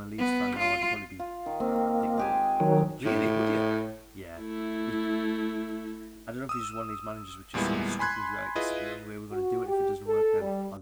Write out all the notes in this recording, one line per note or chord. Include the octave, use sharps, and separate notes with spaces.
B3
F4
F4
D#3
A#3 C4
G#3 G4 G#5
D#3 F#3
A2
A3 E4
D#6 E6
E2 A#2 G3 G#3 B3 E4
G#5 B5 C6 F#6 G#6
E4 F4 G#4 B4 D#5
F#4
G4
A4
G3